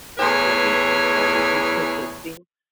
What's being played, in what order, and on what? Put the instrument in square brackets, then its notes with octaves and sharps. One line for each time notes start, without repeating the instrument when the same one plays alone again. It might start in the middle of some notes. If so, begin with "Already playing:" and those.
[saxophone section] E2 A2 G#4 B4 C#5